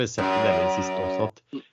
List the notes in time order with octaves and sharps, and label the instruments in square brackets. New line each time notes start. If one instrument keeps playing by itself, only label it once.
[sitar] F#2